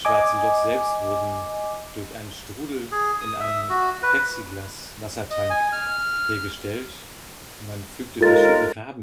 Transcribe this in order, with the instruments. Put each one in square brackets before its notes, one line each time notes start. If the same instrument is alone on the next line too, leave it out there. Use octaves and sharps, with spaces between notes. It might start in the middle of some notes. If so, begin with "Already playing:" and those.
[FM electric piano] D#5 G#5 D6
[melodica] G#4
D#6
E5
F#4
B4
[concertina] D#5
G#5
F6
[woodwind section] D#2 G#3 A#4 [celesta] F4 A4 A6